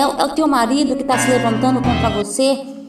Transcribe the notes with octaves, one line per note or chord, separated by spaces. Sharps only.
B2 A#3 D4 F#4 C5 C#5 F5
C4
B1 E2 D3 G4 C5 D#5 E5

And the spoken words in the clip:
é o teu marido que está se levantando contra você